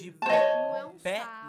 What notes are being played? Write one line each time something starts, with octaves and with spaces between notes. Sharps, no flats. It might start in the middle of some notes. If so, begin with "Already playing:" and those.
C5 C#5 D#5 A5